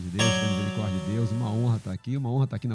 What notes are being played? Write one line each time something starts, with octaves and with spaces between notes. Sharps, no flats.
F#3 C#5 D5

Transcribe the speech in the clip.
de Deus, da misericórdia de Deus, uma honra estar aqui, uma honra estar aqui na